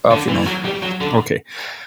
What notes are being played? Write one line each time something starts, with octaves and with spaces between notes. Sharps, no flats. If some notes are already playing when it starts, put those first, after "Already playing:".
D3
E3
F#3
G3
F#3
D3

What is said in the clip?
Optional. Okay.